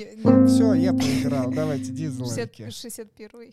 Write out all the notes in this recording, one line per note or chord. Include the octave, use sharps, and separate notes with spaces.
G#2 A#3 C4